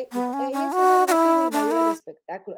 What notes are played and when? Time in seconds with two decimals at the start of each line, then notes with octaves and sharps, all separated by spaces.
0.12 B3
0.33 C#4
0.52 C#4
0.72 F#4
1.08 F#4
1.12 E4
1.52 D4
1.71 E4